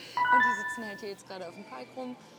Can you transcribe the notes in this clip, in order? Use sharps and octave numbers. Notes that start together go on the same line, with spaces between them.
B5
F#6
B5
A6